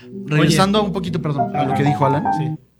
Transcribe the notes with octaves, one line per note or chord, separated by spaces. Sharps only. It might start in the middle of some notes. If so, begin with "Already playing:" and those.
Already playing: B2
G3
C#2
A#3
B2
G3 D#5 F5
E5 F#5
G#5
G#2 F5 G5
F#5 G#5
C4 A5
G#5
G5 A5
D#3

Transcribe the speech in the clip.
Regresando un poquito, perdón, a Ah, lo que dijo Alan, Sí.